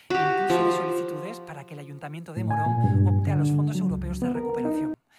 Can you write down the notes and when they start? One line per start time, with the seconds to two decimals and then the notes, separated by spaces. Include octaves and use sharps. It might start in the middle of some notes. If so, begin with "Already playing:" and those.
0.10 F#4 G4
0.50 F3
2.37 A2
2.51 G#5
2.66 A#2
2.84 G2
3.27 D3
3.75 F#3
3.90 C#2
4.22 B3
4.35 A#4
4.65 D#4